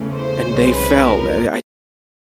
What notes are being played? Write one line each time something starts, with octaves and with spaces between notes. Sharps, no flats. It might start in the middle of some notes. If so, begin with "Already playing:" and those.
Already playing: E2 C#3 E3 A3
C5
C2 C3 D#3 G#3 C#4
B4
E2 C3 F3 A#4